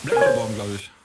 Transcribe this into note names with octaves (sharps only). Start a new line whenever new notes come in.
A#4 C5 C#5 G#5